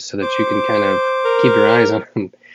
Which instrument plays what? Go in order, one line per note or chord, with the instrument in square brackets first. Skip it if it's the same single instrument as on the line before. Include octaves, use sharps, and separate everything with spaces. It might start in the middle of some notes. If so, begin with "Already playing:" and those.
[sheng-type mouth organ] C5 D6
[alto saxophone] A#4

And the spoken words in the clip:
so that you can kind of keep your eyes on them,